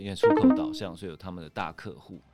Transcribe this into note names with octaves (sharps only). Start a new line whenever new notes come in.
A#4
D#4
A4
C4
D#4